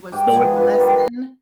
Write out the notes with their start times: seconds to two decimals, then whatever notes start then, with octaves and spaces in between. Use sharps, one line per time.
0.12 G#2 G4
0.34 F3 B3 G#4
0.56 G2 B4
0.78 D#3 G3